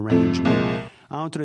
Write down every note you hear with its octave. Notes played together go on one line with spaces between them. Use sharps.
F2 C3 F3 A3
C2 A#2 F3 G#3